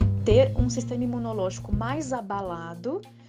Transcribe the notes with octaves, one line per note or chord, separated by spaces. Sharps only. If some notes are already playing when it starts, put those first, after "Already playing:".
G2
G#2
A#2
B2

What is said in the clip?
ter um sistema imunológico mais abalado